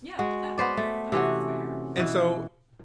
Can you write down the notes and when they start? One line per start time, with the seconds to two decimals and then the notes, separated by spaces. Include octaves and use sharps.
0.19 G#3 F#4
0.58 B3 B4 C5 D5
0.77 A3
1.12 C3 E3 C#4 F#4
1.97 B2 E3